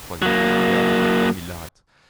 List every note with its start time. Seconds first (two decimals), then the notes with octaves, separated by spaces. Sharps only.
0.22 F#3 A#3